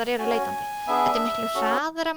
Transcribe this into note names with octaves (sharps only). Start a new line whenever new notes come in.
C#4 F#4 G#5
B3 D4 G#4 E5
C#4 F#4 A4